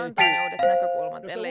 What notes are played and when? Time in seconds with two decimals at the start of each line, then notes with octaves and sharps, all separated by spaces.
0.18 G5 A5 A6 B6 D7 F7
0.59 C5 F5